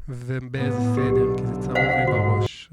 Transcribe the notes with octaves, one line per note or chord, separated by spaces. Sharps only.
A2 B3
B1 D3 G4
C5 F5 F#5
G#2 F#4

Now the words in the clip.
ובאיזה סדר, כי זה צרוב לי בראש.